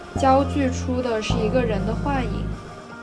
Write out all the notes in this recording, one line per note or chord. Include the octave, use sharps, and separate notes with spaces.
F2
G#1 F3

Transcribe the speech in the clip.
焦聚出的是一个人的幻影。